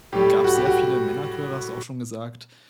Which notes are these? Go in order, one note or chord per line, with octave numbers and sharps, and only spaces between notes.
A2 G3 G4
F#4
G4
F#4